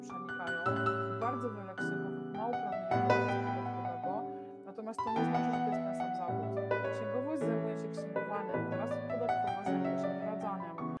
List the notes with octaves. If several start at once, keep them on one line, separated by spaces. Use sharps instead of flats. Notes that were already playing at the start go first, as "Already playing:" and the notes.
Already playing: C#3 G3 B3
D6
F#6
F#6
A2 G3 C#4 E6
F#6
E6
D6
C#3 E3 G3 B3 F#6
G5
F#5
E5
A2 G3 B3 F#5
B4
G5
G5
F#5
F#5
D3 G3 C#4 F#5
B5
A5
E3 B3 G5
F#5
F#5
E5
F#5
A2 G3 C#4 F#5
E5
D5
B4
C#5
E3 A3 C#4
D5
B4
A4
C#5
A2 E3 B3 B4
C#5
D5
E5
F#5
G5
C#3 F#3 C#4 F#5
E5
D5
E5
G5
B5
C#3 E3 B3 C#6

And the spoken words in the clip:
przenikają i bardzo wiele księgowych ma uprawnienia doradcy podatkowego, natomiast to nie znaczy, że to jest ten sam zawód. Księgowość zajmuje się księgowaniem, doradztwo podatkowe zajmuje się doradzaniem,